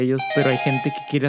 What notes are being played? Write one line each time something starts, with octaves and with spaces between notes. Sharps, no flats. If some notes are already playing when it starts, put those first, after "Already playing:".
G5
D#5
F5
G#5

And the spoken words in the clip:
ellos, pero hay gente que quiere